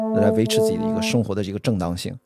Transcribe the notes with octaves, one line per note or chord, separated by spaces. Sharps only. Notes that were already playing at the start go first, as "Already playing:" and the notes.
Already playing: A3
A3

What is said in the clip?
来维持自己的一个生活的这个正当性。